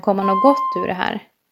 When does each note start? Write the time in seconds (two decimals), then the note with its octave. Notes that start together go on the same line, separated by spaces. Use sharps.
0.22 C6